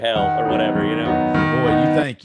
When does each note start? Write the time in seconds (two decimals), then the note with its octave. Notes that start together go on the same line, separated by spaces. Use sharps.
0.16 D#3 F#5
0.45 F#3 B3 D#4
0.75 D#3
1.05 F#3 B3 D#4
1.34 D#3
1.64 B3 D#4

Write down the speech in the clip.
hell or whatever, you know? Boy, you think